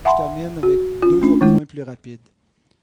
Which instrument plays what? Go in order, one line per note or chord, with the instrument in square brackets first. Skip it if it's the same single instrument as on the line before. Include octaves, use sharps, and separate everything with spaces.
[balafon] E5 F#5 G#5 B5 C6
F#4
C#4 F4
A3 C#4 D4
D#3 G#3 E4